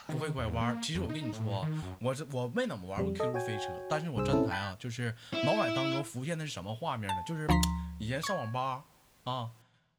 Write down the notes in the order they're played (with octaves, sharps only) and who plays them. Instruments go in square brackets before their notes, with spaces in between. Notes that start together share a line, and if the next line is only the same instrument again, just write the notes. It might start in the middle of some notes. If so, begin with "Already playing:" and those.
[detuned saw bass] D#3
E2
A#3
F2
D#4
A2
D#3
F#2
[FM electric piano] F2 G3
A4 D#5
F#4 C#5 G5 G#5
C2 G2 G#4 C5 E6
C4 C#4 E4 A4
G5 A5 B5 F#6 G6
[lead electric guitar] E4
[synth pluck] A5
D2 F3 A#5 C6 B6
C#6 G#6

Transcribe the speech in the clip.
不会拐弯。其实我跟你说啊，我这我没怎么玩过 QQ 飞车，但是我站台啊，就是脑海当中浮现的是什么画面呢？就是以前上网吧啊，